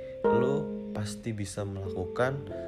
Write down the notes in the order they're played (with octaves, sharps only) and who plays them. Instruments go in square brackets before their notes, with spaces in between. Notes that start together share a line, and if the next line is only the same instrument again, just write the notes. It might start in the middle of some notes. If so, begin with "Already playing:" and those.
[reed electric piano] G#3 [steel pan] A#4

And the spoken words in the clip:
lo pasti bisa melakukan